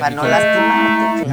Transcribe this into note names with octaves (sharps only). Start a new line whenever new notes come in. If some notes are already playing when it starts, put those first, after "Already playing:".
A3 G#4 D#5
G#3 E4 A#5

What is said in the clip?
Para no con- lastimarte, claro.